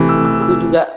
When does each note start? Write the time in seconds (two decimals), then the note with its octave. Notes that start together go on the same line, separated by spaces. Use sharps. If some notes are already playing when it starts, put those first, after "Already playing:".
Already playing: C3 E3 A3
0.09 E6
0.25 E6
0.42 E6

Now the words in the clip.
itu juga